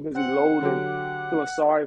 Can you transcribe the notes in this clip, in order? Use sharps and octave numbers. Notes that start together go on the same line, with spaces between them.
C4 F#5
D3 F#3 G4